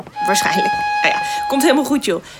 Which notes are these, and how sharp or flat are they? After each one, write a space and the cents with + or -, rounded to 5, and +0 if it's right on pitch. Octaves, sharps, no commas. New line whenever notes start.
G#5 +5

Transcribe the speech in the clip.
Waarschijnlijk. Nou ja, komt helemaal goed, joh.